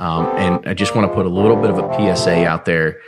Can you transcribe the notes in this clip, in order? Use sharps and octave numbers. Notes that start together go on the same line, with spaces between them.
B3 C4 G4 A4
A#3 D5 A#5
F3 G#3
G2 D3 F3 G3
C3 F3 A3 C4